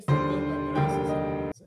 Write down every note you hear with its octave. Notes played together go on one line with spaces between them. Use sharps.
D#2 D3 G3 C5
F1 D#2 D3 G3 A#3 G5
D#5